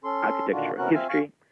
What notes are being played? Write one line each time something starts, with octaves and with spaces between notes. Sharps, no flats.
C#4 A4 C6
A#2 D3 D#3 D4 F4 F#4
C3 B3 C#4 F#4 A#4 F#6
C4 F4 E5 F5 G#5
F5 G#5 C#6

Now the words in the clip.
architectural history.